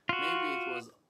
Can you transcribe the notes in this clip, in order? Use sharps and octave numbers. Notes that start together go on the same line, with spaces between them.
F4 F#4